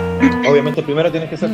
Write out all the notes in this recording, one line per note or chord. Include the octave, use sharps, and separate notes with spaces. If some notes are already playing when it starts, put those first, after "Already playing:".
Already playing: F2 A#4
B3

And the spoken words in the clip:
Obviamente, primero tienes que ser Mm.